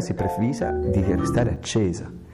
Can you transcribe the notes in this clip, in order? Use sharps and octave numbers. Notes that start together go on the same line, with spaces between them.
A4 C5 D#5 F5 F#5 A5
A#3
D#2 F#4
B4 C#5
D#3 G3 C#4 E4
B2 D#3 D#4 F4 D6 E6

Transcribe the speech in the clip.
si prefissa di restare accesa,